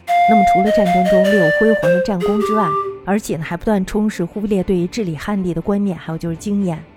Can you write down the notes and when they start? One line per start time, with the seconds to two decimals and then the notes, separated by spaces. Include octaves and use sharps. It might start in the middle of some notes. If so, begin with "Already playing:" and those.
0.08 F5
0.66 D#5
0.85 F5
1.05 D#5
1.24 D5
1.83 C5
2.21 G#4
2.40 G4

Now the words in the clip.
那么除了战争中立有辉煌的战功之外，而且呢还不断充实忽必烈对于治理汉地的观念，还有就是经验。